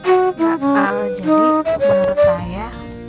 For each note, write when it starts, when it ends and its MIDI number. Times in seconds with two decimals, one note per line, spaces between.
0.06 0.29 66
0.38 0.59 64
0.60 0.88 61
0.89 1.13 71
1.24 1.60 63
1.65 1.75 76
1.80 2.15 73
2.16 2.31 74